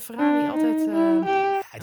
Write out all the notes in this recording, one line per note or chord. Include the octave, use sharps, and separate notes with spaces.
D4
D#4
E4
G4